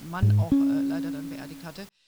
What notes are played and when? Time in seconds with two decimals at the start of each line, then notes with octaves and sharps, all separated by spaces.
0.22 G#2
0.52 C#4